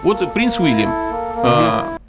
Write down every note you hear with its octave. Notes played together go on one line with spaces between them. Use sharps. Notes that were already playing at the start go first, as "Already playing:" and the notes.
Already playing: A4
A#3
A#3
E4
A4
A#3
A#3
E4